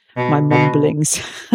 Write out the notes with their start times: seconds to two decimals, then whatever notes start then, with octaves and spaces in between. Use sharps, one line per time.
0.17 B2
0.51 B2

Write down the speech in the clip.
my mumblings